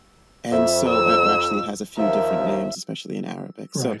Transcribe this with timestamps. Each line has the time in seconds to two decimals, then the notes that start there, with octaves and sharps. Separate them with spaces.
0.51 F2 E5
0.88 E6
1.97 D#2 F3 A#4 E5